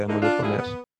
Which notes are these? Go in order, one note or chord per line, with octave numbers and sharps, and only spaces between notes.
D3 G#3 A#3 D#4 E4
D4 F4
D3 G3 E4 F4 G#4
B3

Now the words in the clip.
debemos de poner